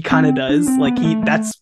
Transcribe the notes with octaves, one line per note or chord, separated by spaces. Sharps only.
C4
D4
C4
B3
B3
A3
A3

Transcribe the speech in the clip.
kind of does. Like he, that's